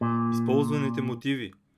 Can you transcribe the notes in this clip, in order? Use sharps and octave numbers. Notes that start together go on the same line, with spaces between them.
A#2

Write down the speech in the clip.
използваните мотиви